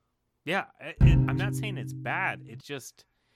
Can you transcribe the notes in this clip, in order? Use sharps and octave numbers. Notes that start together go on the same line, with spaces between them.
C3 D#4